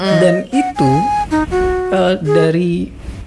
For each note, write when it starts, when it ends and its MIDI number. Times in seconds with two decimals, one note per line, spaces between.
0.06 0.37 75
0.53 0.70 78
0.76 1.23 80
1.31 1.43 63
1.51 1.97 66
2.26 2.41 68